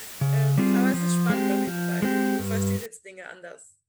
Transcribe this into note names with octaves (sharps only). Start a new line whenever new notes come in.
C#3
G3 C4 F4 G#4
F3
G#3 C4 G4
F3
G#3 C4 G4
G2